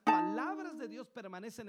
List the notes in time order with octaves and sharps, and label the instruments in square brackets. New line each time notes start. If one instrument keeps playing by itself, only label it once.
[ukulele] D#4 A5